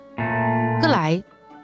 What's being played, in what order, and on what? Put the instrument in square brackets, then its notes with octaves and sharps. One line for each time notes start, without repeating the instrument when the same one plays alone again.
[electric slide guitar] A#2 A3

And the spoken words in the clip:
过来。